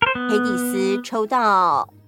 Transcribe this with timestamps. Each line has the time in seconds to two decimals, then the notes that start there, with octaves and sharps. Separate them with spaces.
0.02 A#4 C5
0.15 B3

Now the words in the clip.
黑帝斯抽到。